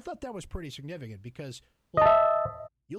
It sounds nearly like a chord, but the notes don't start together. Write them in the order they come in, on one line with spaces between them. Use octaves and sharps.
D#5 A5 E5